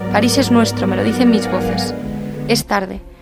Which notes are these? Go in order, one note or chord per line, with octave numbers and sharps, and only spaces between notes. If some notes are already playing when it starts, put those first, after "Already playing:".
Already playing: G#2 F#3 B3 A#4 D5
F#5 A#5
F5 G#5
D3 G#3 B3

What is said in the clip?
París es nuestro, me lo dicen mis voces. Es tarde.